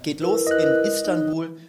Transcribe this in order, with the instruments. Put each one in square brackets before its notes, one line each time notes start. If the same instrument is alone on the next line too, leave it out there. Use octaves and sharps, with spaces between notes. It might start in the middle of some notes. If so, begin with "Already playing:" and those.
[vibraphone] E4 A#4 B4
[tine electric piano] D#5 F#6
[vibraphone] D#4